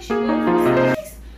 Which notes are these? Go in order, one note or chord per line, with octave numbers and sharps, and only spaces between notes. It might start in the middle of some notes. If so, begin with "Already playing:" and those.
A#3 G#4
D#4
F3 F4
C3 D#5
C5